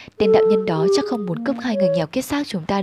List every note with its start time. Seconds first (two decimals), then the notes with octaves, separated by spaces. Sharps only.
0.19 A4
0.74 G4
0.99 G#4
1.32 A#3
1.71 C#5